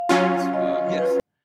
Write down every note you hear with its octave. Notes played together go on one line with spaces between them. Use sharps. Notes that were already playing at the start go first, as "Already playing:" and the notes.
Already playing: F5
F#3 C#4 F4
D#5
B4